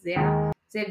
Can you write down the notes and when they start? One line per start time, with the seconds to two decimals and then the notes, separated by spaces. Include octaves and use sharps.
0.16 D#2 D#3 G#3